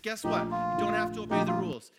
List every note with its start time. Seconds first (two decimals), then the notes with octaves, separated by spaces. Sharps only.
0.24 A#1 A#2 F3 A3 D#4 G4
0.51 F4
0.77 A#1 A#2 F3 A3
1.30 A#1 A#2 F3 A3 D#4 G4
1.47 F4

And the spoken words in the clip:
Guess what? You don't have to obey the rules.